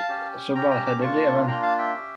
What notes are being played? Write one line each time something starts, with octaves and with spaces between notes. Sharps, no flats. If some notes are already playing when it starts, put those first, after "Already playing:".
Already playing: F5 A5
C#4 G4
C#4 G4 G5 A#5
G5 A#5
A#5 D6
A#3 D4 F4 A5 C#6
A#3 D4 F4 G5 A#5
F5 A5
E5 G5
C#4 G4